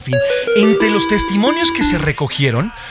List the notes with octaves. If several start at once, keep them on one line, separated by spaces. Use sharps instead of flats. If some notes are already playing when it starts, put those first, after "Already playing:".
C#5
B4
A#4
G4
E4
E4
D4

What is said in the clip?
fin. Entre los testimonios que se recogieron,